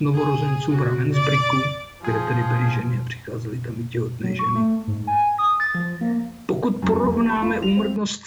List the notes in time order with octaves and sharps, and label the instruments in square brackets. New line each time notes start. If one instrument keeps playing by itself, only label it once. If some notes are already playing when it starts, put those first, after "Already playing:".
[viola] G#4
F#4
D5
[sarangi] F3 [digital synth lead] G#4
[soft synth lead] F#3
C#6
A3
G#2
G#5
D#6
A6
F3
A#3
[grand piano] F#2
F1
B5
F4
F7
C4